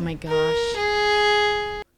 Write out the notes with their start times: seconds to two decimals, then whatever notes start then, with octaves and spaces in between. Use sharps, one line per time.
0.28 A#4
0.77 G#4